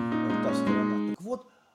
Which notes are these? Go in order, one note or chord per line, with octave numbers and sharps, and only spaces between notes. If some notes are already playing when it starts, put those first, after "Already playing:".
Already playing: A#2
D#4
G#3 D#4
C#4
G#3 D#4